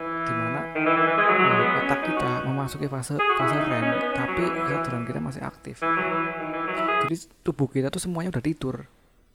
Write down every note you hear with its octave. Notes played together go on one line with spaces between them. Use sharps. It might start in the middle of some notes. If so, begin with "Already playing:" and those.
Already playing: E3
D#3
E3
E3
E3
G#3
F#3
F#3
G#3
B3
C#4
D#4
F#4
G#4
F#4
E4
D#4
D#4
D#4
C#4
B3
B3
C#4
F#3
E3
E3
E3
E3
F#3
E3
D#3
E3
F#3
E4
G#4